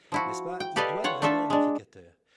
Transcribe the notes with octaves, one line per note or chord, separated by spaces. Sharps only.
F3 E4 F#4
G5
G4 A4 B4 D5 D#5 F5
F4 C#5 F#5
A3 D4 F4 A4 E5
G#3 D4